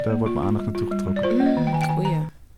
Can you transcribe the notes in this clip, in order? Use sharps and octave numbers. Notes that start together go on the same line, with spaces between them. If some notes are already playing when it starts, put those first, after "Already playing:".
Already playing: D5
A#3
F4
F4
G3
F4
G3
G3
D5
F4 C5
A#3
D#5
D#3
G5
D#3 G#5
G5
D#3 G#5
D#3 A#5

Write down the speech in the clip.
daar wordt mijn aandacht naartoe getrokken. Mm, goeie.